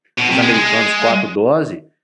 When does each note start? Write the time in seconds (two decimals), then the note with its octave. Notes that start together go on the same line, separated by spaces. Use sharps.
0.18 B2
0.30 C3
0.42 G#3
0.54 G#3
0.66 G#3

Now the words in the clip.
os americanos quatro doses,